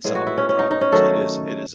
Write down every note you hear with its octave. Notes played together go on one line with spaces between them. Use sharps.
A2 G#3 B3 G#4
F#4
E4
C#4
C#4
D#4
D#4
C#4
D#3 F#3 A3 A4